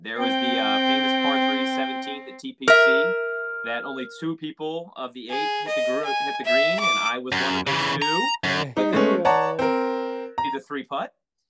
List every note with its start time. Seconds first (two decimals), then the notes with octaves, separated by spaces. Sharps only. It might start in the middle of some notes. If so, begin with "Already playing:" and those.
0.18 C4 G5
2.68 A#4 E5
5.30 G#4
5.68 D#5
6.05 G#5
6.45 E5
6.79 D6
7.32 F#2
7.67 C#3 E3
8.02 A#5
8.44 F#2
8.77 D#4
8.93 G#3 A3 B3 C#4
9.25 C#5 D5 F#5 A5 A#5
9.59 C4 A#4
10.38 A#5